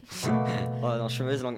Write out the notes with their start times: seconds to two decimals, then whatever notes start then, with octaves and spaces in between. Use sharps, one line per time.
0.23 B2 A3 A#3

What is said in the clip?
oh, non, je suis mauvaise langue.